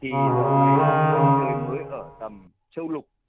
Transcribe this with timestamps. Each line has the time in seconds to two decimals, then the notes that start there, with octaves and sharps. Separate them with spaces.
0.11 C#3
0.28 B2
0.45 C#3
0.80 D#3
1.15 C#3